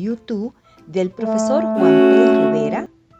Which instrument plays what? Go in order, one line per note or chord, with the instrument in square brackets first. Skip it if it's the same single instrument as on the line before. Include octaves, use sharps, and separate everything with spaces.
[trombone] A3
[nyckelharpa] C#4 F#4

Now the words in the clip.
YouTube del profesor Juan P. Rivera,